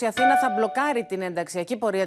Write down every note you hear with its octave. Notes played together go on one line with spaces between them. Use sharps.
D5 F#5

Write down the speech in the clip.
η Αθήνα θα μπλοκάρει την ενταξιακή πορεία